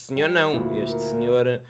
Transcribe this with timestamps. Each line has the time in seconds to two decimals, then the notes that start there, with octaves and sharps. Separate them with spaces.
0.16 G3
0.53 D2 A#2 E4
0.89 A#4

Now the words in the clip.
senhor não. Este senhor